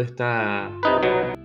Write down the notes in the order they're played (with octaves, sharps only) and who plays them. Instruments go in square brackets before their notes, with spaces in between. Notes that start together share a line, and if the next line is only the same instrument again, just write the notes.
[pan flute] F4
[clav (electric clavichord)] C3 D#4 B4
B2 F#3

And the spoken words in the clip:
está